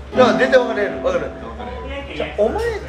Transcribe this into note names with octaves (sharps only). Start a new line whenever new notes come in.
A3 B3 C4 E4 G4 G#4